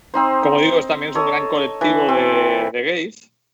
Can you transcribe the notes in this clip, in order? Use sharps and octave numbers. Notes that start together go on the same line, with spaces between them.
C4 D#4 C5
A4 C#5 D#5
E3
C4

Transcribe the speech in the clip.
Como digo, también es un gran colectivo de, gays.